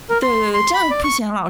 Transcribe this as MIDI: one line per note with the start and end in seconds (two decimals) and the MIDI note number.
0.10 0.18 70
0.22 0.48 84
0.54 0.72 84
0.74 0.90 83
0.90 1.01 74
1.04 1.16 85